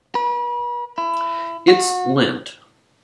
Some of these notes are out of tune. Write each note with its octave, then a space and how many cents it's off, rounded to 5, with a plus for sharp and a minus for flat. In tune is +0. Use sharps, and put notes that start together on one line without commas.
B4 -40
E4 +25
F#4 -30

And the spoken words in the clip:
It's Lent,